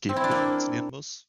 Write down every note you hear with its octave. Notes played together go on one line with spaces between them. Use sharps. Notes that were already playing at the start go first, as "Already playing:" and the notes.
C4
E4
D4
A#3